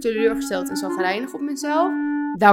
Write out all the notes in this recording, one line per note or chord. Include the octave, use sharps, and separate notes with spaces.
C#4
C#4
D4
F4
F#4
D4